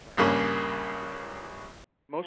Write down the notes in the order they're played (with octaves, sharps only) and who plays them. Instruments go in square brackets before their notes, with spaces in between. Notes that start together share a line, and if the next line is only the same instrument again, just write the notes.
[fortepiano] A#1 G2 C#3 A#3 C#4